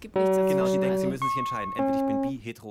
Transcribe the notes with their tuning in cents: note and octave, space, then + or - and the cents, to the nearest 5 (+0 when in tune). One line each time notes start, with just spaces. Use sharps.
F#3 +45
C#6 -30
C#4 -35